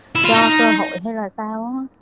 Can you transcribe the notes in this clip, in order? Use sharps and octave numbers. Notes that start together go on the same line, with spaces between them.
E4
F4
D#4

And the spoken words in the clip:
cho cơ hội hay là sao á